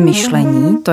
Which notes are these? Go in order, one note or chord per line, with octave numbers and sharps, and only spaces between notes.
F4
G#3
B3
A3
D#4